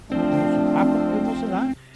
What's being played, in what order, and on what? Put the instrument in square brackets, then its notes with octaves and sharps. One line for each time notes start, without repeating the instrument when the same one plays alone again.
[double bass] F3 A3 [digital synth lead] C4 [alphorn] D4